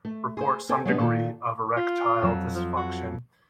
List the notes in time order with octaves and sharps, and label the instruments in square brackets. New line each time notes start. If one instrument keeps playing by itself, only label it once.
[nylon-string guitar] A3
G#4 C5
C4 A4 G5 G#5
F#3 G#3 B3 D4
A#2 D#3 A4
[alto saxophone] F4
[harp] F2 F#3 E7
[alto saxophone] F3
F#4